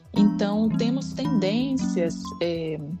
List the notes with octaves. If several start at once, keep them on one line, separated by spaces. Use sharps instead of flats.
F3 G#3 B3 D4 A#5
E3 G3 C4
E3 A3 D4 B5
F#3 A#3 C#4
C6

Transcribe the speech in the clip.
Então, temos tendências é,